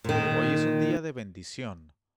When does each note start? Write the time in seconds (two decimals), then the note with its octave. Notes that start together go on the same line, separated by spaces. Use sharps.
0.04 A#2 D#3